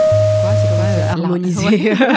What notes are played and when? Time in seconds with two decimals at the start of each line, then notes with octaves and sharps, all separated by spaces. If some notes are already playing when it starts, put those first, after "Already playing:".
Already playing: D#5
0.11 G#2
0.50 G#2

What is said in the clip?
pourquoi? C'est quoi ça, euh, harmoniser?